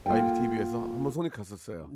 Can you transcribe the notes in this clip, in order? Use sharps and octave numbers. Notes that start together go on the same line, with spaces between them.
A#3 F4 A4 F#5 G5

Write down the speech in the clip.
IPTV에서 한번 손이 갔었어요.